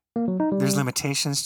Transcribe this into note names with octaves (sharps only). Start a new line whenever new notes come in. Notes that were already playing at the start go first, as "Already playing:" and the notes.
A#3
F#3
D#4
G3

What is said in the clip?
there's limitations